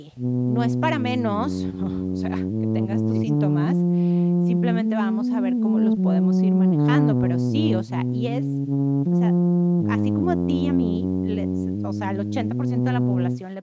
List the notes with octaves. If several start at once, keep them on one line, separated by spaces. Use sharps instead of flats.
B2
A2
F#2
F#2
A2
A2
D3
F3
A3
B3
A3
F#3
D3
B2
A2
B2
C#3
C#3
F3
G#2
F2
F#2
G#2
B2